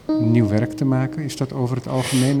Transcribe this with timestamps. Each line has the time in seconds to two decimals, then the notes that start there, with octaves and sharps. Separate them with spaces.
0.09 D#4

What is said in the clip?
nieuw werk te maken. Is dat over het algemeen?